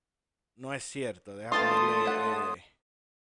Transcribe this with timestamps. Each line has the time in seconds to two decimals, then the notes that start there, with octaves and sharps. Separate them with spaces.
1.52 E3 A3 C4 F4 C6 D#6 A6
2.05 C#5 F#5